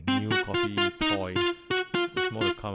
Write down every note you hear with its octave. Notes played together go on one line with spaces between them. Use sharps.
C4
F#4
F4
F4
D#4
F4
F#4
F4
F#4
F4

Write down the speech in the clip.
new coffee toy. There's more to come,